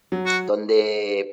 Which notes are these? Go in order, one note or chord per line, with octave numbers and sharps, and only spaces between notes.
F#3
F#4